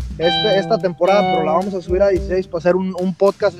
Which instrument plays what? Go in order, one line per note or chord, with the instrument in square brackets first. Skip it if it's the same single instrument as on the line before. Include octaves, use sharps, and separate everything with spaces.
[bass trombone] E3 [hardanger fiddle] G5
[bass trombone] F#3 [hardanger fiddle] F#5
[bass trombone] G3